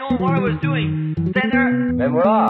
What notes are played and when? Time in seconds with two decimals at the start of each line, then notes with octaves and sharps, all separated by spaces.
0.10 E2 B3
0.20 F#3
0.28 B2 E3
0.37 G3
0.46 E2 D#3
0.63 B2 D#3
0.82 F#2
1.17 F#2 E3
1.26 F#3
1.36 G3
1.43 A3
1.52 E2 B3
1.71 C3
1.88 E2
2.06 C3
2.24 A3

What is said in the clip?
There. मैं मुड़ा